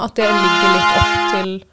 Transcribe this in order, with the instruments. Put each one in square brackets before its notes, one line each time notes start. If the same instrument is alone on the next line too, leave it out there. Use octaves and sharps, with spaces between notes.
[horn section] G#3 F4